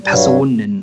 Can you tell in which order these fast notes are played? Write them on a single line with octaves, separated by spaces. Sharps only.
G3 G2 F#3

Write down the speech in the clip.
Person nennen.